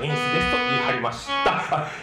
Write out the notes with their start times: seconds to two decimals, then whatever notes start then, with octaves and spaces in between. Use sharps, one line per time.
0.08 B3
1.27 C#4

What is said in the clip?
演出ですと言い張りました。